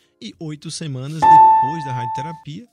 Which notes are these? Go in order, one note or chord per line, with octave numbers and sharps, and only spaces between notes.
A5